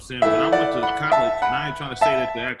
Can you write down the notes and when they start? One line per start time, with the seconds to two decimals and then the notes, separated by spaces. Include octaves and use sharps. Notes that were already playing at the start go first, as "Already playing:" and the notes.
0.22 E3 A3 E4 E5
0.52 D5 F#5
0.83 F#5 B5
1.12 E5 A5
1.42 F#5 B5
2.01 E5 A5